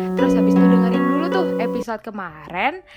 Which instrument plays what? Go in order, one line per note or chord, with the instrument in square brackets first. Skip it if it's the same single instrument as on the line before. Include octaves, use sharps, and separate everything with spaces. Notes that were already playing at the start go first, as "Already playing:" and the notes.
Already playing: [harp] F#3
[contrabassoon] F#2 [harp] B4
[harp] F#3
C#4
B4